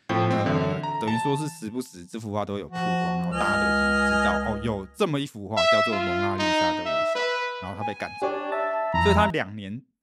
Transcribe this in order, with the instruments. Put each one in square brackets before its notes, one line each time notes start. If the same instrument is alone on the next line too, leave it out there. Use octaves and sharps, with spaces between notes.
[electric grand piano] A2 F3 C4 [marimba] G5
[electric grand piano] C4
[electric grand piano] D3 [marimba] E3
[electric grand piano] A#5
A5
[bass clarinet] F3 [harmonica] F#4
[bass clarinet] C#2 [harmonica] D#5 G#5 F6
[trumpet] E5
F4
D#4
E5
B4
[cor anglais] G#5
[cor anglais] D4 [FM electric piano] G4 C#5 D5
[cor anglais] E5 [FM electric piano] A5
[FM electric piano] F2 [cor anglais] E4 [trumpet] A#5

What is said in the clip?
呃，等于说是时不时这幅画都有曝光，然后大家都已经知道，哦，有这么一幅画叫做蒙娜丽莎的微笑，然后他被赶走，所以他两年